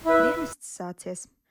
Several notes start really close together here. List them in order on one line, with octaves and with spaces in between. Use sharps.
E4 B4 E5